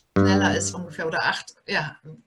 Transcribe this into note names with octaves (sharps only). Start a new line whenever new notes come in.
G2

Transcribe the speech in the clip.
schneller ist ungefähr oder acht, ja,